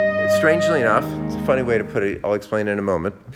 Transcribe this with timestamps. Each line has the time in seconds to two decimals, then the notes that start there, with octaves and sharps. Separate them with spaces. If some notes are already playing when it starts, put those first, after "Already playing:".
Already playing: G2 G3 D#5
0.82 D#2 D#3 G#3